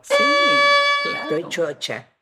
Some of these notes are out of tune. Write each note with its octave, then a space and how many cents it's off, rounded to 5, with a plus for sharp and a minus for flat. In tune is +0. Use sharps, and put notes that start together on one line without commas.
D5 -45